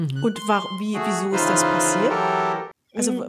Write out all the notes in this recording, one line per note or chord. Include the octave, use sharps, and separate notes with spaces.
F#6
C6
A3 F#4 G#4
C#3 E3 D#4 F4 B4 C5
E3 F#3 G4 A4 A#4